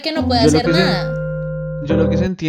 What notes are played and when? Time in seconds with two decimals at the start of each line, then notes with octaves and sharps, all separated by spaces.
0.16 F2 B3 C4
0.64 G#1 D#3 C5 F6
1.90 E2 B2 G3 B4 C5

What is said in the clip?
que no puede hacer nada. yo lo que sentí